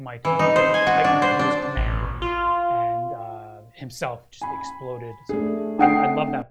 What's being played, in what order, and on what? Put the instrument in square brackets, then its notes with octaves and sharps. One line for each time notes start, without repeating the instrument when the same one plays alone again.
[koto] E3
D#4
C5
G#5
F#4
D4
C5
D4
[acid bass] A1
F4
[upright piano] G#5 B5
[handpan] A3 D4 [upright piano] G#4
[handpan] A3 C4 [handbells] D4 F#5 G5 [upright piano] D#6 C7